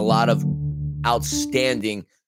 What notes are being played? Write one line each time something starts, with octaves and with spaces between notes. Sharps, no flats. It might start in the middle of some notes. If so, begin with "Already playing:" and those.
Already playing: F#3 A#3
D3
D3
D2
D2
D3
D2
D4